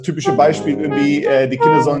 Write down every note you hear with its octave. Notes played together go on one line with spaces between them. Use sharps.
G#1 G#2 G3 G4
G#4
G#4
G#4
G#1 G#2 D#3 A#4